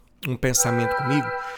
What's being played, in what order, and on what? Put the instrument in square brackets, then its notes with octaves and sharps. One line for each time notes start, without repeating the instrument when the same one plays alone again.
[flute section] B4 G5 E6 F6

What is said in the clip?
um pensamento comigo.